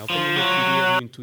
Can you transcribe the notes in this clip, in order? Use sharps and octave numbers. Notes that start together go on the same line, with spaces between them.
F3
F#3